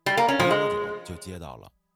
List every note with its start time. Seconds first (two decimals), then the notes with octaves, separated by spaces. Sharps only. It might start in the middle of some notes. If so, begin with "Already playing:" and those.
0.06 G3
0.17 A#3
0.28 C#4
0.40 F3
0.51 G#3